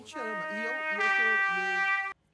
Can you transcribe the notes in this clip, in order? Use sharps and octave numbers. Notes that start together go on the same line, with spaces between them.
D#4
G4